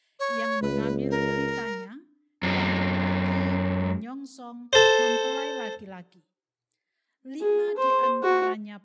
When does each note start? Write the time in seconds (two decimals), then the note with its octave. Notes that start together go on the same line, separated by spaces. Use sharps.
0.20 C#5
0.62 C#2 B4
1.11 A#4
2.43 F#2 C4
4.73 A4 C5
7.40 G#4
7.77 C5
8.23 F#4